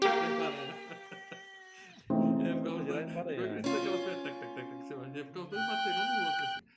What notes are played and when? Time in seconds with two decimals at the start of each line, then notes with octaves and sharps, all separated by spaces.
0.02 A#3 G4
2.10 E3 G#3 A3 C4 C#4 D#4
3.64 C#4 F4
5.54 G5 F#6